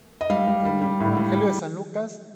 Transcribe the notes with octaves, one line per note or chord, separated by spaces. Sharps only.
D#5
G3 F5
G3
G3
G3
A2
G3
G3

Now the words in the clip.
en el Evangelio de San Lucas